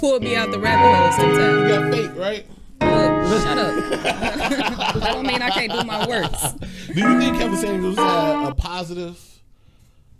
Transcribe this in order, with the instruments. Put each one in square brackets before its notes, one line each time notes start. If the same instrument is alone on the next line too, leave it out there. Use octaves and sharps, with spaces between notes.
[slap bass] G2 [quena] G4
[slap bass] F#2 D3 [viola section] C4 B4 F#5 [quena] A#5
[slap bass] C3 D#3 [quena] G#4 [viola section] F#5
[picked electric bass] A#1 D3 F3 [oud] D#4 [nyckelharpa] G#4
[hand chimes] A4
[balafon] F3 B3 [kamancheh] E4
[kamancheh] D4 [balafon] A#4 A#5 D6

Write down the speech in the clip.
pull me out the rabbit hole sometimes. you got fate, right? Look, shut up. that don't mean I can't do my works. Do you think Kevin Samuels had a positive